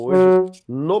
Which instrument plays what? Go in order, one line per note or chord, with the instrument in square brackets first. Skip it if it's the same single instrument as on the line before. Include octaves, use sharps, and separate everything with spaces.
[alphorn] F#3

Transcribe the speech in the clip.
hoje no